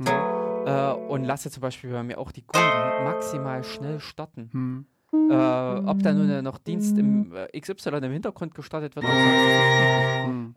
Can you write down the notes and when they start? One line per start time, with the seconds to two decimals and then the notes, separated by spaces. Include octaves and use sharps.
0.06 F#3 A3 G#4 B4
2.54 A3 B3 C5 D#5
5.13 D#4
5.69 G3
6.67 G#3
9.04 C3 A#4 A#6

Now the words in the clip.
Mhm äh, und lasse zum Beispiel bei mir auch die GUI maximal schnell starten. Hm. Äh, ob da nun noch Dienst im äh, XY im Hintergrund gestartet wird ja, oder sowas, ja. das juckt mich nicht. Hm.